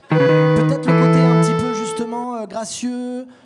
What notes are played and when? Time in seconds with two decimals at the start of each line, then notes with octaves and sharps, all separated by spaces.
0.11 D#3 B4
0.20 C#3
0.29 D#3
0.88 E3 A4